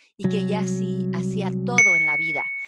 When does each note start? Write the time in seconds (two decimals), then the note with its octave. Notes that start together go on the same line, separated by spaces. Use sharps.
0.24 C2 F#3
1.78 C#7